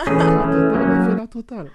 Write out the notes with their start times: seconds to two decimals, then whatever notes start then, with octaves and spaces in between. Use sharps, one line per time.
0.07 E3 A3 C#4 G#4
0.40 E3 A3 C#4
0.74 F#3 A#3 C#4